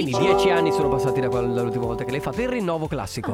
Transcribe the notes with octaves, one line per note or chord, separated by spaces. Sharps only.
G3 B3 E6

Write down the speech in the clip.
Quindi dieci anni sono passati da quando- dall'ultima volta che l'hai fatto il rinnovo classico.